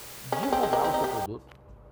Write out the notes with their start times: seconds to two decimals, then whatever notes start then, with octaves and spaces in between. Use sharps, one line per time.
0.32 C#4
0.43 C#4
0.52 C4
0.63 G#3
0.73 A#3
0.84 C4
0.94 D#4
1.04 G4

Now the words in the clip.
divulgar o seu produto,